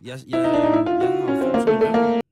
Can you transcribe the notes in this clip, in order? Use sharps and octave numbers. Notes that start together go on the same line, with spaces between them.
E4
D#4
D4
D#4
E4
F4
F#4
C#4
C4
A#3
A3
A3
A#3